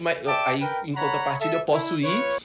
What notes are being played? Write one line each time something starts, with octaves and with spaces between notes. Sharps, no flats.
D5 E5 G5 A5 D6
A#4 B4 G5
C#5 F#5 A#5 B5
A4 E5
E4
F4 B4 C#5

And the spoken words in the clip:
Mas eu- aí, em contrapartida, eu posso ir,